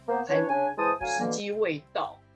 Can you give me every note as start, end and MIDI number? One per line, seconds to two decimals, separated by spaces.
0.08 0.21 58
0.08 0.21 59
0.08 0.21 72
0.30 0.46 52
0.30 0.46 61
0.30 0.46 62
0.30 0.46 73
0.48 0.67 49
0.48 0.67 61
0.48 0.67 62
0.48 0.67 80
0.78 0.91 52
0.78 0.91 56
0.78 0.91 72
0.78 0.91 81
0.78 0.91 87
1.00 1.19 38
1.00 1.19 54
1.00 1.19 77
1.00 1.19 80
1.20 1.35 47
1.20 1.35 50
1.20 1.35 52
1.20 1.35 58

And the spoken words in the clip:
还时机未到，